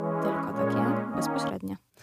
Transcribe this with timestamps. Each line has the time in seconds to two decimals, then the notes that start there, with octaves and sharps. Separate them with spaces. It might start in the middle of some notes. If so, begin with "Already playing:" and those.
Already playing: E3 G#3 C#4
0.21 B4
0.51 A#2 G#3 C#4 C#5
1.11 D#3 A#3 C#4 D#5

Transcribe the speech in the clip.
tylko takie bezpośrednie.